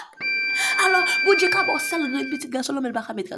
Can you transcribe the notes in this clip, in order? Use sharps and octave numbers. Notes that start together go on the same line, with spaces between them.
G6 D7